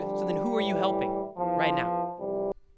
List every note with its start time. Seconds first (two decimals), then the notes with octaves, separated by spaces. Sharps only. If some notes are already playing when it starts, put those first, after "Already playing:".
Already playing: F2 D3 F3 G3
0.58 A2 E3
1.37 E2 E3 F3
2.18 F2 C3 E3 G3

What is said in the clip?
so then who are you helping right now?